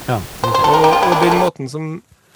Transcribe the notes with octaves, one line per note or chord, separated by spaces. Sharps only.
C5
C5
A4
A#4
G4
F4
E4
D4
A#3
A3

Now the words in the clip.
Ja, okay. Og, og den måten som